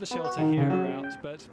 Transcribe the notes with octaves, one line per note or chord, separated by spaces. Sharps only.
B3
F#4
D#3
C#3
F#3
C#3
G5